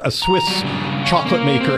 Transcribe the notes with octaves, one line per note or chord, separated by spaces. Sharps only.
A#5
F#3 G3
G2 C#3
C#4
A#3
C4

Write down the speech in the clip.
a Swiss chocolate maker